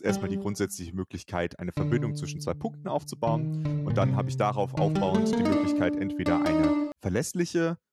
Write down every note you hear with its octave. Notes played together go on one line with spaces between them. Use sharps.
G3
D3
D#3
D3
A#2
C3
D#3
G3
A3
A#3
D#4
D4
D4
D#4
D4